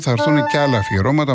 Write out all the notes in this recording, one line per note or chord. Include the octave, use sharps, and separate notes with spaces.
D4
A5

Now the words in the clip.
θα έρθουν και άλλα αφιερώματα.